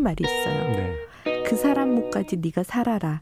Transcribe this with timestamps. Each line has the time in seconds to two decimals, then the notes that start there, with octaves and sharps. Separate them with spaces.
0.24 B3 A#4
1.26 B2 D#4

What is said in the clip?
말이 있어요. 네. 그 사람 목까지 네가 살아라.